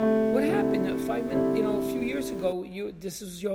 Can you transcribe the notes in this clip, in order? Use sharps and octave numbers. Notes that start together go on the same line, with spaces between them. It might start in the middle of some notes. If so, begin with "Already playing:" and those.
Already playing: D3 G3 A3 C4 E4
D3 G3 C4 E4
D3 G3 C4 E4